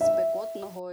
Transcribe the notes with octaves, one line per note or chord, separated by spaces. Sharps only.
E5